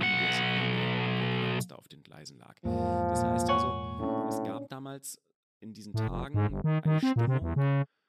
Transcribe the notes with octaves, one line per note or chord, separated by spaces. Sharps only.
B1 F#5
E2 G#2 F3 A#3
A#2
C#5 F#5 G#5
A2 C#4 D4
A2
F1
G#2
G1
D#3
D#3
C4
A#2
C3
E2
C#3